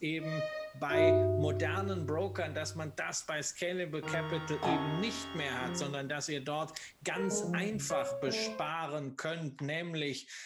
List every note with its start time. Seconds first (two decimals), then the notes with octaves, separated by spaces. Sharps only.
0.20 D#5
0.89 G2 D#4 F#4 E5
4.03 F2 D#3 A#5 C#6 F6
4.63 C3 C#4 D#5 F#5 A5
5.60 F3
7.16 A#4
7.31 G#3
7.44 F3
7.72 C#2
7.90 C#5
8.27 A3
8.46 C5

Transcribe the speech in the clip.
eben bei modernen Brokern, dass man das bei Scalable Capital eben nicht mehr hat, sondern dass ihr dort ganz einfach besparen könnt, nämlich